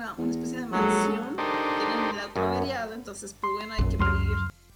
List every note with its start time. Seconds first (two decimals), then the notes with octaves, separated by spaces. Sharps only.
0.18 E2
0.72 A#1 F#3 G#3 A4
1.38 D4 D#4 G4 A4 A#4 C5
2.36 F#2
3.44 C6
3.78 A#1 F#2
3.99 C#2 F#2 F#3 C6 F6